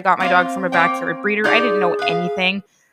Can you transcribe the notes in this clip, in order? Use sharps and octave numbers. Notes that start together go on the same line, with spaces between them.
A#3 C4 F4 F5
A#3 C#5 G5
D#4 F4 G#4 D5
B4 F5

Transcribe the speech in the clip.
got my dog from a backyard breeder. I didn't know anything.